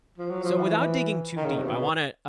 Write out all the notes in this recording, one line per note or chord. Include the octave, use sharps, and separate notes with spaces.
F3
F#3
F3
E3
D#3
C#3
C3
B2